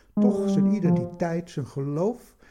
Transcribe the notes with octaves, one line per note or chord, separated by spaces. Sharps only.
G#3
G3
F3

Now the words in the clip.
toch zijn identiteit, zijn geloof